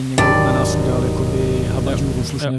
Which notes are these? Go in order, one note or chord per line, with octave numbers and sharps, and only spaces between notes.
D#1 D#2 G#2 F#3 D4 D#4 D5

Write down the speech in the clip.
někdo na nás udělal jakoby habadžůru, slušně jo.